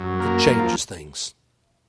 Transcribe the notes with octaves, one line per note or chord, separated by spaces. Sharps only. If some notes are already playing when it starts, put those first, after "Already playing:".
Already playing: F#2
A#3
F3